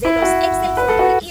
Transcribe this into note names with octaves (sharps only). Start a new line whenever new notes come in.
E4
F#4
B4
A4
F#4